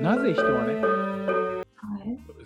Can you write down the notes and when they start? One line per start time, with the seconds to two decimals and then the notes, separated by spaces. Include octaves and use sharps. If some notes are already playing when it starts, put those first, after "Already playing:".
Already playing: A3
0.17 B4
0.38 A3 A4 C#5
0.83 G3 A4 C#5
1.28 F#3 A4 C#5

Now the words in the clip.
なぜ人はね、はい。